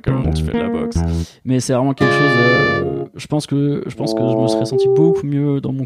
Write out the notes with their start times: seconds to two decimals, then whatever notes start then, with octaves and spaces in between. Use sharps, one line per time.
0.08 C3
0.24 D#2
0.54 A#3
0.95 E2
2.01 C#3 G#3 F4 D5
3.97 A2
4.73 G4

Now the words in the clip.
quel moment tu fais de la boxe? Mais c'est vraiment quelque chose. euh, je, pense que, je pense que je me serais senti beaucoup mieux dans mon